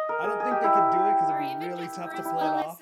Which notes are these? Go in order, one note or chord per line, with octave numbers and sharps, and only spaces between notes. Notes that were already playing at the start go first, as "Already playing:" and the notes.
Already playing: D#5
A#4
G#4
G#4
G4
E4
G4
G4
E4
D#4